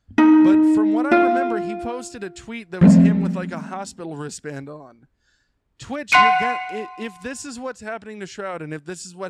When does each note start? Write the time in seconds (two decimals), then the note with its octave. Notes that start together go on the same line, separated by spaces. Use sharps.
0.18 D#4
1.12 F4
2.81 F3 G3 A3 C4
6.12 F#5 C6 F#6 C#7 D#7